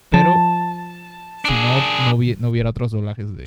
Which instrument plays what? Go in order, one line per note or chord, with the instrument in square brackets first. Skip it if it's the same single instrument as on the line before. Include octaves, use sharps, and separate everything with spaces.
[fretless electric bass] F3 [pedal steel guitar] A5
[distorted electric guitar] D4 G#4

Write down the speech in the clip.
Pero si no, no, hubi- no hubiera otros doblajes de...